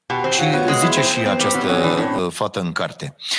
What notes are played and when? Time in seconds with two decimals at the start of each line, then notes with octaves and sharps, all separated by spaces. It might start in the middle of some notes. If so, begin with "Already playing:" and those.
0.10 B2 G4
0.24 C4
0.39 F#3 F4
0.53 F#3 B3
0.68 G#3
0.82 E4
0.97 C4
1.10 C4
1.25 B3 C4
1.40 G3
1.54 F#3 C4
1.69 F#3 C#4
1.83 E3 D4
1.93 C#4
1.97 A2 C4